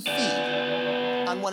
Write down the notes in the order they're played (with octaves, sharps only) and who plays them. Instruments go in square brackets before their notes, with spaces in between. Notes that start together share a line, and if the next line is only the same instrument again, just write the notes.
[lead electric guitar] B3 D5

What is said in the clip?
feed? on one